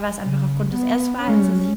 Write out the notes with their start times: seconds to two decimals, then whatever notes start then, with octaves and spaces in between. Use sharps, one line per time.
0.24 C#3
0.73 B3
1.21 C#4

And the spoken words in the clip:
war es einfach aufgrund des Essverhaltens, dass ich